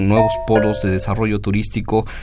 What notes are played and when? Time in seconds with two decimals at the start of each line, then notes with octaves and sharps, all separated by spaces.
0.17 E5 A#5
0.56 C5 D5